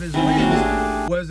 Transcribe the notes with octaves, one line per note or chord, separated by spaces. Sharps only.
D#3 E3 C4 C#4
A#3 C#4 F#4 C5
A3 D4 G4 G#4